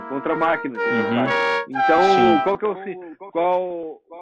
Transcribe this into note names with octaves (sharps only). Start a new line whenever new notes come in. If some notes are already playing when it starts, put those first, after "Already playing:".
Already playing: A#3 E4
A#4
G3 C#4 E4 G4 A#4
A#4 C#5
B3 E4 G4 E5 G5